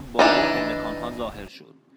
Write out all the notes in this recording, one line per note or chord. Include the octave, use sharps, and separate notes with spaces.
E3 D4 D#4